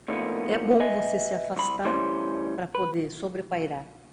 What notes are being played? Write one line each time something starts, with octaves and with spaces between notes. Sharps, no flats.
A2 D3 D#3 F3 A#3 B3
B4 D#5 E5 G#5
C2 B5
D2 E3 G3 C#4 C5
B4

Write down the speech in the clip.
é bom você se afastar para poder sobrepairar,